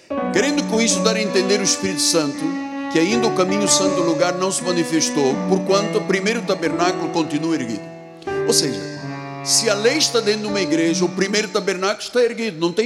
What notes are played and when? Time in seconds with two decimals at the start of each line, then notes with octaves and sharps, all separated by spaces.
0.10 C#4
0.17 F#3 B3
0.35 D4
0.54 F#3 D4
0.72 D4
0.91 F#3 C#4
1.28 B3
1.64 D4
2.38 C#4
2.75 C#4
3.11 D3 F#4
3.49 D4
3.67 D4
3.86 C#4
4.59 B3
4.96 B3
5.32 F#3 D4
5.69 E3
6.07 F#3
6.43 E3
6.65 D4
6.72 E4
6.79 E3 F#4
8.27 D3 G4
9.01 C#3
10.48 D3 D4
10.85 F#3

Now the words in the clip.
Querendo com isso dar a entender o Espírito Santo, que ainda o caminho santo do lugar não se manifestou, porquanto o primeiro tabernáculo continua erguido. Ou seja, se a lei está dentro de uma igreja, o primeiro tabernáculo está erguido, não tem